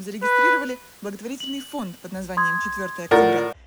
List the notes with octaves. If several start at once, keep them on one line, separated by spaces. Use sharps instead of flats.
B4
F#7
C6 D#6 G#6
A2 F4 A#4 D5 F#5 A6